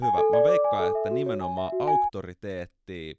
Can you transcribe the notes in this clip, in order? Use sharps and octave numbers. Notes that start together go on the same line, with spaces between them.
G#5
A4
D5
D6
G#5
A4
E5
F#4
C#5
G#5
E5
F#4
G#5